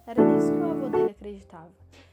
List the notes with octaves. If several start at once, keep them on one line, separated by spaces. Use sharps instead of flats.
E3 A3 D4 F#4 A4
F#4 A4